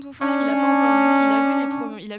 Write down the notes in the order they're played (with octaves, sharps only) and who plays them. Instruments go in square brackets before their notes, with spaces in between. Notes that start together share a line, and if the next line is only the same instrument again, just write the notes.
[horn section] C#4 D4